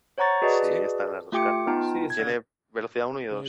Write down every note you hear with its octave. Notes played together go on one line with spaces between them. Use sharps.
C5 C#5 F#5 A#5 C#6 A6
F#4 G#4 B4 D5 D#5 A5
A3 F4 G4 G5 D6 C#7
B3 D#4 F4 G5 A5
G#6